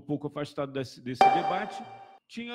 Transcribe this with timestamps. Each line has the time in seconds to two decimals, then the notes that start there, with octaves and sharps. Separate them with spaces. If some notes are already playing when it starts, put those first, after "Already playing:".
1.21 G5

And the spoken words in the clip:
pouco afastado desse, desse debate. Tinha,